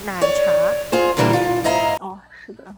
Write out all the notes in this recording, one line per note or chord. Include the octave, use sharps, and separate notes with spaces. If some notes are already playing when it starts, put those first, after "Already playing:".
C#5 D5
F4 G#4 C5
A#2 D3 E3 G3 G#3 A#3
F4
G#2 E4 D#5 F5 A#5